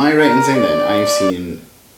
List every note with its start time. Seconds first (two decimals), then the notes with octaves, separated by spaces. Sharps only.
0.21 A#4
0.60 D5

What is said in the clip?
I right in saying then I've seen,